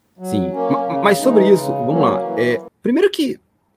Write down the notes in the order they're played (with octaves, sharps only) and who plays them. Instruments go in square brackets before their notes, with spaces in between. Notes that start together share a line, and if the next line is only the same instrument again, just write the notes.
[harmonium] F#3
A#3 C#4
C#3
E3 G#3 D#4
C#3
F#3 A#3 C#4
E3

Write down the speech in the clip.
Sim, Ma- mas sobre isso, vamos lá. É, primeiro que